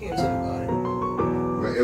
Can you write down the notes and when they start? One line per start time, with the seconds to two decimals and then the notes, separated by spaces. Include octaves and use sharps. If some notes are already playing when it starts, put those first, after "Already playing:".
0.12 F#5
0.18 F2 C3 F3 F5
0.68 B2 F#3 A#5
0.85 C6
1.02 C#6
1.18 E2 B2 F#3 D6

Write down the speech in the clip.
came to the garden. But It